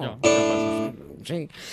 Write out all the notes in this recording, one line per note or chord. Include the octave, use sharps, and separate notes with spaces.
A2 D4